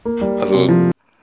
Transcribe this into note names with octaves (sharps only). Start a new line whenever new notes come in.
A#3
G3
C3
F3